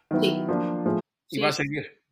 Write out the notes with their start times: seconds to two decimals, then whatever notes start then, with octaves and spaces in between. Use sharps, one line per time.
0.11 D#3 F#3 B3 E4
0.49 F3 A#3 D4 F4
0.86 A2 F3 G#3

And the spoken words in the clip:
Sí. Y va a seguir.